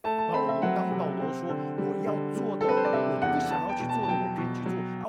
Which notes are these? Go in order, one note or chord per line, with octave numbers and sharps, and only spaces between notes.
A3 A5
A5
C4 B5
E5
F#3 F#5
C3
C4
D3
G3
D3
G3
A4
C4 B4
C5
D5
C3 E5
E2 F#5
B3 A5
G5
B2
A5
A5
F#3 G5
B2
F#3